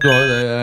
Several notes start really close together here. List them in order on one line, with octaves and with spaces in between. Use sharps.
G#6 G6 F#7 D#7